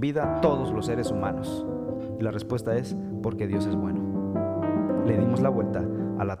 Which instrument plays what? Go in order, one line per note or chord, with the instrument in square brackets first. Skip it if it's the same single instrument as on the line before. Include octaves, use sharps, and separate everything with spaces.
[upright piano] D#2 E4
F#3
D#3 F#4
D#3
D#3 C4
D#2 C4
D#2 D#4
D#3 B3
A2 C4
A2
A2
A2
G3
G3
A2
A2
G3 D#4
G3
G2
G2
G3 E4
E3
D#4
G3
C4
G2
G3 C4
G3
A2
A2
G3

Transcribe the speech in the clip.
vida todos los seres humanos? Y la respuesta es, porque Dios es bueno. Le dimos la vuelta a la